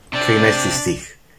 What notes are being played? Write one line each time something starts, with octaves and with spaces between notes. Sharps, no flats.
C3 C4 D4 D5 D6 G6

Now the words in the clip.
13. stih,